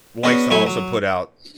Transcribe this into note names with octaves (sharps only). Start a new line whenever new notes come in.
B3 C#4 D4 F#4 G#4
F#3 A3 E4 A4 G#5
F#3